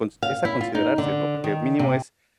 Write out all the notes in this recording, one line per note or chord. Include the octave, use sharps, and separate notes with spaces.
F5
E4
F4
D#4
D3
D#3
C3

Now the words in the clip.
es a, considerarse, ¿no? Porque mínimo es